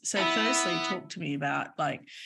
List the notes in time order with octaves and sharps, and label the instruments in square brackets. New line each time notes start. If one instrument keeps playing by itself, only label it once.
[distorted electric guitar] B3 [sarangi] E4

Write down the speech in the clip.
So, firstly, talk to me about like,